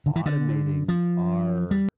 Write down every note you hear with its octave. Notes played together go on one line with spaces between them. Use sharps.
D3
E3
D3
F3
G3